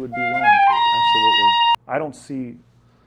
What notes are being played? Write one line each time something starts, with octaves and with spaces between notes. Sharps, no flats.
F5
F5
G#5
G5
C6
A#5